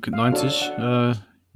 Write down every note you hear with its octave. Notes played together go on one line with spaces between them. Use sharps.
F5
D4 F#4 A4 C#5
F#5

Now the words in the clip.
Kid 90. Äh,